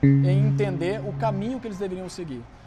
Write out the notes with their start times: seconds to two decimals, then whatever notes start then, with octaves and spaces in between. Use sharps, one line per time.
0.03 C#3